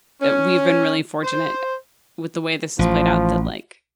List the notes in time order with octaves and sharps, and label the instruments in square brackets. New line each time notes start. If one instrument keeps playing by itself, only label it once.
[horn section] C#4
C5
[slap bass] A1 [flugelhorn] F3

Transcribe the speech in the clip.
that we've been really fortunate with the way this has played out that like